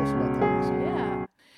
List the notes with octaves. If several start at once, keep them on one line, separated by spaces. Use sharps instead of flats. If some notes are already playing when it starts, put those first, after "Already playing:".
Already playing: C#2 C#4
B2
F#3 G#4